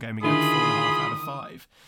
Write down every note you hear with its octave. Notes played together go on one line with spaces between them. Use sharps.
D3 D#3 E4 F4 G#4 B5 D#6